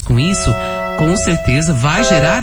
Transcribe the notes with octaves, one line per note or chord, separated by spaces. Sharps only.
F#3 E5
G4 C5 E5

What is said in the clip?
com isso, com certeza vai gerar